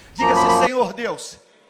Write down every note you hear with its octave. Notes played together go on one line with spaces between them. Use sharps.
F#2 F3 A#3 A#5
B5
B5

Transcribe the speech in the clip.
Diga-se, Senhor Deus,